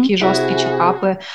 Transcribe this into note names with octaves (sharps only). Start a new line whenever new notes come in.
C3 E4 F#4 G#4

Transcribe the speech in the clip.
такі жорсткі чекапи